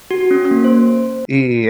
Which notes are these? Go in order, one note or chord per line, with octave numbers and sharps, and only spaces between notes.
F#4
C#4
A#3
C5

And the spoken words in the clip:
y